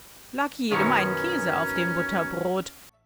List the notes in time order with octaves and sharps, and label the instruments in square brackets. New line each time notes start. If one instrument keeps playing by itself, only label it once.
[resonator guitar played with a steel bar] F#2 B2 D#3 [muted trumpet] C#4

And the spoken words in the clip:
lag jedem ein Käse auf dem Butterbrot.